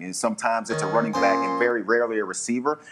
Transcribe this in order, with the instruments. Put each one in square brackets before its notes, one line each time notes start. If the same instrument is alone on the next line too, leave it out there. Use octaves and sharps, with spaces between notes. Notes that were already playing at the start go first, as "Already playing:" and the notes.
[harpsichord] D#3 C#4
[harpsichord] A#2 C5 D#6 [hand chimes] C#4 G#5 [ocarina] C6